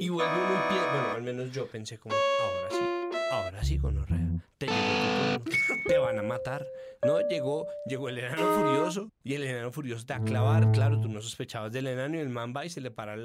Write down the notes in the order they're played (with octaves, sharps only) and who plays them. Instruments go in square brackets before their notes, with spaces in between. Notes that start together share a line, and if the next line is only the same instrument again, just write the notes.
[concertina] B3 D#4 E4 D5 C#6 D#6
[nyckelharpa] C#5
F4
E5
[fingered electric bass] C#2
F2 E3 F3 B3
[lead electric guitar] B3 A4
[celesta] C#7
C5
D5
[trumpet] D#4 [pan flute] G#4
[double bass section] A2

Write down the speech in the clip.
Y vuelve uno y piensa, bueno, al menos yo pensé como, ahora sí. Ahora sí, gonorrea. Te llegó tu turno. Te van a matar. No, llegó, llegó el enano furioso. Y el enano furioso te va a clavar. Claro, tú no sospechabas del enano y el man va y se le para al